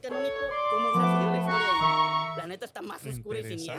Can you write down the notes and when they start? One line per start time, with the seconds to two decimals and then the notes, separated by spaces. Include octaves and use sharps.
0.11 A4 C#5
0.51 D5 C6 D6
0.95 F3 A3 B3
1.48 F#4 A#5 C#6
1.81 D#3 E5